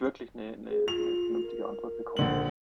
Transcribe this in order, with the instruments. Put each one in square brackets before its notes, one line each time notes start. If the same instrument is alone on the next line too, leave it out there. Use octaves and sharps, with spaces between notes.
[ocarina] G#4
[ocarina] F4 [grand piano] F7
[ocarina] A#4
[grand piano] A#1 D3 F#7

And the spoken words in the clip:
wirklich eine, eine, eine vernünftige Antwort bekommen.